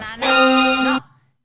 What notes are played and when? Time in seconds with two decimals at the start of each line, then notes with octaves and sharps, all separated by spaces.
0.23 C4 D#6 F6